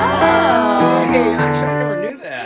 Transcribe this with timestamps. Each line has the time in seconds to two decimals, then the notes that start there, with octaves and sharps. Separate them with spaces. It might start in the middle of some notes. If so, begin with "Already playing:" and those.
Already playing: F#2
0.21 E4
0.50 B3
0.80 E3
1.08 E2
1.38 D3
1.67 D4